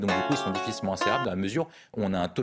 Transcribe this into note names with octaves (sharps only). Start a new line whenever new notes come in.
F#3 A3 C#4 F4 F#4
G4
F#4
F4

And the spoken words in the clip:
donc du coup, ils sont difficilement insérables dans la mesure où on a un taux